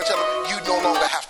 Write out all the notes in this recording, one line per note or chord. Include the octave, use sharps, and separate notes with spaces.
E5
F#4 D#5 C6
F#5
D#4 F5
A3 D#5
D5 F5 G5 G#5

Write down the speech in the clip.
and tell him you no longer have